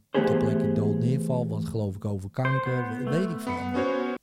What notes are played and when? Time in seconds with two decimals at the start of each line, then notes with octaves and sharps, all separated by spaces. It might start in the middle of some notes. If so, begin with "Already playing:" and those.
0.15 E3 A3 B3 G4 G#4 C5
2.45 C5
2.66 B3
3.07 A3
3.47 B3 B5 C#7
3.74 B3 C#4 F#4 C5 C#5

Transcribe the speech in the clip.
ter plekke dood neerval? Wat geloof ik over kanker? We- Weet ik veel allemaal.